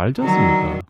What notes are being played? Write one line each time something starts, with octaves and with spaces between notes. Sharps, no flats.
D3 D#3 F#3 A#5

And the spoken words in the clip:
알지 않습니까?